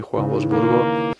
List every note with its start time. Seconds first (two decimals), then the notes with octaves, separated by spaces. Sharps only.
0.16 C#3 E3
0.34 D#3
0.43 E3
0.51 D#3 A#3